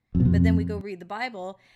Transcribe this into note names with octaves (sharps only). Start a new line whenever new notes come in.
F2
B2
F2